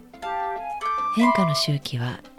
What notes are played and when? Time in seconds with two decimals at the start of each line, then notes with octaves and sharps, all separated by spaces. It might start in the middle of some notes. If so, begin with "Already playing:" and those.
0.22 G4 F5 A5
0.58 G#5
0.81 A3 D6 G6
1.19 E5 B5 C6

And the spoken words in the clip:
変化の周期は